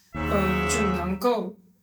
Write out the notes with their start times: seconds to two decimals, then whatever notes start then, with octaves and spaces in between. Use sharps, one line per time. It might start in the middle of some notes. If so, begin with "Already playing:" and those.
0.15 D#2 G#2 C#3 E5